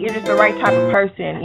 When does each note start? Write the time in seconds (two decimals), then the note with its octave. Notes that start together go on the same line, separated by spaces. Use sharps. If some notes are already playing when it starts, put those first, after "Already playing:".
Already playing: G3
0.09 A4
0.24 E4 C5
0.37 B4
0.66 A#2 C5